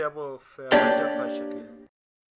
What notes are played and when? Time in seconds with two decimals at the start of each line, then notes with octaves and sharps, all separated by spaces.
0.72 A#3 D4 G4 C#5 D5 G5